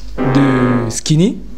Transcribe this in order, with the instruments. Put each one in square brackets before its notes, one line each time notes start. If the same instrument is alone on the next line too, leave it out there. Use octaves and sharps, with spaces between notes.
[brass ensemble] G#1 D2 G#2 [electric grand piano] B3 C4 G4